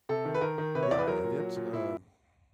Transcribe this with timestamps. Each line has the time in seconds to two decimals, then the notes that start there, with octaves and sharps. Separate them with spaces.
0.09 C3 A4
0.25 D#3
0.35 B4
0.41 D#3 A#4
0.58 D#3
0.75 C3 B4
0.83 C#5
0.91 E2 D5
0.99 B4
1.07 F#3 A#4
1.24 A#2
1.40 F#3
1.56 A#2
1.73 A#2 E4